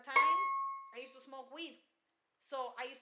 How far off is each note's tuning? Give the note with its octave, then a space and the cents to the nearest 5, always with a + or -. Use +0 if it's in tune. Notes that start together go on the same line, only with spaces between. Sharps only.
C#6 -30